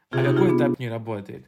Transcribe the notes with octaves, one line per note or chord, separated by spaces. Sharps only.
C3 F4 G#4
D#4 G4
F4 G#4
B3 D4